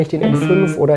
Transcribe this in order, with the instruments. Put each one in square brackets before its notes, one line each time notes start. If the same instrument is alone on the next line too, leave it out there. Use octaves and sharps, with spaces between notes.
[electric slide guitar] A3
D3
D#3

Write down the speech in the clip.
ich den in fünf oder